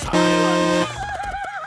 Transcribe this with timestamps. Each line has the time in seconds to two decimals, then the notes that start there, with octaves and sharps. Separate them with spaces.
0.13 F3 D#4 C5